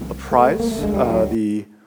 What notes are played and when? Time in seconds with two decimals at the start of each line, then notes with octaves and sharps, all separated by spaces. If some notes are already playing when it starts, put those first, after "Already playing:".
Already playing: C2
0.31 A3
0.60 A#3
0.71 A3
0.78 D2 D3 G#3
0.94 G3
1.10 F#3